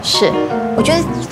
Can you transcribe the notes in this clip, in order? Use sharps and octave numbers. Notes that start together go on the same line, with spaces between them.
F#4 D#5 A#5 C#6
D#4 F#4 A#4 D5
A3 A#3 A#4 F5 F#5
C2 A2 C#3 C6
B2 A#3 E4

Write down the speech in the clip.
是，我觉得